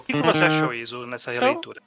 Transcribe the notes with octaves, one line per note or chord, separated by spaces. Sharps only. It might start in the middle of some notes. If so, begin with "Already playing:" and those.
D3
E3
D#3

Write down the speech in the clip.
O que, que você achou, Iso, nessa releitura?